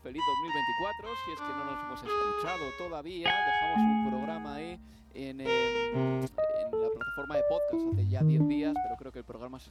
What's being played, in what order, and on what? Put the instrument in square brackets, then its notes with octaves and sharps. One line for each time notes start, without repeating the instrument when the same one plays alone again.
[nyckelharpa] B5
A#5
C5
D4
G#4
C#5
[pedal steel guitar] G#4 F#5 G#5
[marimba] A3
[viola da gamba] A#4
C3
[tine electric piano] D#5
A4
F6
D5
E4
G2
D#3
D4
F#5